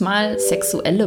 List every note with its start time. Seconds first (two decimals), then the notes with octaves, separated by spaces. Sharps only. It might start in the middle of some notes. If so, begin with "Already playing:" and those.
0.20 B4
0.32 G4
0.44 D5
0.56 G#4